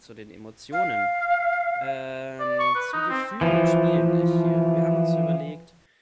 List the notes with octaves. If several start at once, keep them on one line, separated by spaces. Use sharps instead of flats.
F5
D5
C#6
B4
D#4
C4
E3 F3